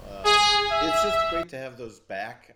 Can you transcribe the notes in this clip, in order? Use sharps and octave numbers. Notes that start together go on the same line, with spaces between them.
G#4
E5